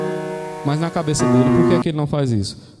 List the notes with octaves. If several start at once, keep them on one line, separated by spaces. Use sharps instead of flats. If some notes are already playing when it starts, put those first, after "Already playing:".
Already playing: D#3 F#3
B2
A#2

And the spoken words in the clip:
Mas na cabeça dele, por que, é que ele não faz isso?